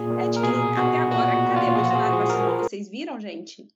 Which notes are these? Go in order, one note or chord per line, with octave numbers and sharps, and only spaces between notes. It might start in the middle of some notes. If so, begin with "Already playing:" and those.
Already playing: A#2 G#4
A#2
A#4
B2 G#4
B2 F#4
A#2 F#4
A#2
F4
G#4
F3 F#4
F#4
G#4
F3 G#4
A#4
F3